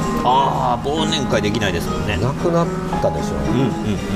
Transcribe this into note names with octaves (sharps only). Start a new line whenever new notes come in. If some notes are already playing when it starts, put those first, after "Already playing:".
Already playing: A1 G#3 C6
D#3
D#2 G#5
D#2
G#3
D#2
D#2
F#3
E2
E2
F#3
G#1 G#5
G#3
E3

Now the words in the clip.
ああ忘年会できないですもんね。なくなったでしょ、う。んうん